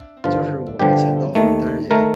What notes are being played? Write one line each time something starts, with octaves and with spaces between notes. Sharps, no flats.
G1 G2 D3 F3 F4
G1 G2 D3 F3 G4
D#2 D#3 A3
D#3 A3 A#4